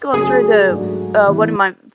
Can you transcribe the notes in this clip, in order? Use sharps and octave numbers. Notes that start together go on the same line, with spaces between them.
C#3 F#3 A3 C#4 G#4
G#2 F#3 A3 D4
E3 B3 D4